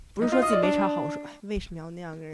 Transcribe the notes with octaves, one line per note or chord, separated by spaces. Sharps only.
D#4
F4
D#5
D5
D4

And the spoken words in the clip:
不是说自己没吵好，我说哎，为什么要那样跟人？